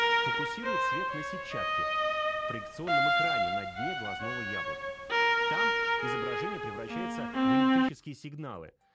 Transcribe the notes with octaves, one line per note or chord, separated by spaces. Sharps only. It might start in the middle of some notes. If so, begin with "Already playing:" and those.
Already playing: A#4
C5
C#5
D#5
F5
F#5
C#5
A#4
A#4
G#4
A#3
C4